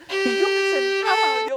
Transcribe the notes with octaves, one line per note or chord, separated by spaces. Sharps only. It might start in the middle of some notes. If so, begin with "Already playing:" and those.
G4
A4